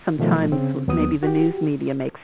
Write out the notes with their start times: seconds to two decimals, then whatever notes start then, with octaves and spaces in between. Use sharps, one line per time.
0.19 B2 D#3 F3 A3
0.52 C#3 C4
0.88 D#2 F#3 B3 D#6
1.23 F#4 G4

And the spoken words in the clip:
sometimes maybe the news media makes